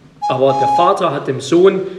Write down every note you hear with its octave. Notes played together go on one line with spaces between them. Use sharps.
G#5
G#5